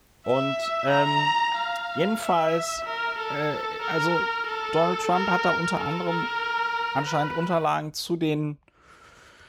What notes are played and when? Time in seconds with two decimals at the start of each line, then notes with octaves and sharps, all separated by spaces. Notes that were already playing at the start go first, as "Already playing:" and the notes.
0.27 E5
0.91 A#5
1.55 F5
2.20 E5
2.85 A#4
3.18 A4
3.83 A#4
4.47 A4
5.12 A#4
5.77 A4
6.09 A#4
7.06 B4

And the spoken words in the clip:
und ähm, jedenfalls, äh, also Donald Trump hat da unter anderem anscheinend Unterlagen zu den